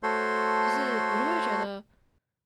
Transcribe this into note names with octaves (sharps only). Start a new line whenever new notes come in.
A3 F#4 A4 C5 C#5 C6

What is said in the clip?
就是我就会觉得，